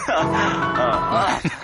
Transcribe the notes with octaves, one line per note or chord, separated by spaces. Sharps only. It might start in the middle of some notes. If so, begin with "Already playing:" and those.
F#2 C#3 E3 A5 C#6
B5
A5 C#6
B5 E6
C#6 F#6
E6 A6
B5 E6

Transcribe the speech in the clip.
嗯啊，